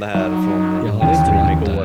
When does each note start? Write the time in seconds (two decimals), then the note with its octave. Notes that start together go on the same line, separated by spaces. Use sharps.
0.15 F#3 D#4
1.01 D#2 D3 E3 C#4 G5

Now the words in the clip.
det här från jag har Jonas inte stream varit igår.